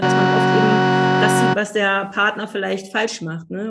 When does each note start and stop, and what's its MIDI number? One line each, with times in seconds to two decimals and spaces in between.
0.02 1.53 49
0.02 1.53 54
0.02 1.53 58
0.02 1.53 66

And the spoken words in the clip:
dass man oft eben das sieht, was der Partner vielleicht falsch macht ne?